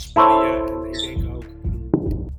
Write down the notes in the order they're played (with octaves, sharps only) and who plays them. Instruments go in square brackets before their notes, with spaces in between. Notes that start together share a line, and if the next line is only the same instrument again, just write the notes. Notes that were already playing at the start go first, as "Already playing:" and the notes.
[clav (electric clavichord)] E4 A4 C5 C#5